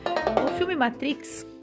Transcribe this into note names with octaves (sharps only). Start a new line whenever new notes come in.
F4
D#4
A3
D#3
F3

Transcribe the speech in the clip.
No filme Matrix,